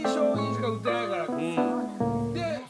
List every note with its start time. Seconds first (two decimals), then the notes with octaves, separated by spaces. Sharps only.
0.04 A3 C4 A4 D5 E5 G5
0.34 A2 G#3 C#6
0.85 F4 D5 D#6
1.28 B3 E4
1.57 B3 D4 E4
2.00 C#2 A2 A#3